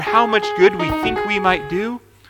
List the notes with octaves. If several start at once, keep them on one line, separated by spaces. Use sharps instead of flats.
G#4
G#4
D#4
D#4
F#4
G#4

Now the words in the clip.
how much good we think we might do,